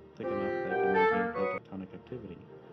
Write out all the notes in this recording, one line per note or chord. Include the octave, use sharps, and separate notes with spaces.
C4 F4 G4
D#2 B2 G4 F#5 G5
A4
A#3
F#3 B4 C#6 D#6